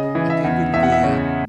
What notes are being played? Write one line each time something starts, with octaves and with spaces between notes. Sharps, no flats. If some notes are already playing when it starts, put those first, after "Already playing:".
Already playing: C#3 D#5
E3
E5
E2
E2 E5
F#5
E5
C#3